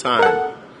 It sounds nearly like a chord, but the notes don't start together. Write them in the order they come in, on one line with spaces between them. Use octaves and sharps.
A#4 F#5 A4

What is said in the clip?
time,